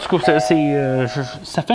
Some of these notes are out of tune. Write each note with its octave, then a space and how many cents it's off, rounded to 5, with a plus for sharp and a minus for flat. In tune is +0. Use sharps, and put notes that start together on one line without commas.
D#5 +25 F#5 +0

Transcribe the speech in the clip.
tout cas, c'est, ça fait